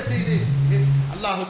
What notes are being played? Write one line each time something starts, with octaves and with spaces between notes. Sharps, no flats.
A#2
F3
E3
A#2
C#3